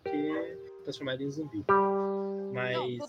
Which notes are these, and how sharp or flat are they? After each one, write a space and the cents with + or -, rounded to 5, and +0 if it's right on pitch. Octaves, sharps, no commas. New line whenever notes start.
G4 -10 A#4 +0
G3 +0 G4 +0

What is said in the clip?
que transformar ele em zumbi. Mas. Não,